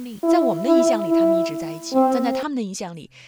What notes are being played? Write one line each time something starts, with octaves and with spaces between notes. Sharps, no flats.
E4
E4
E4
C4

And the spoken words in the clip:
在我们的印象里，他们一直在一起；但在他们的印象里，